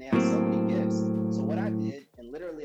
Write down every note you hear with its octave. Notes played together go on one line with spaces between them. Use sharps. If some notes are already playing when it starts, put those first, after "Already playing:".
A2 F#3 A#3 C4